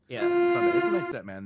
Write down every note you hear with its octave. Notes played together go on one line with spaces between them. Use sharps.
F4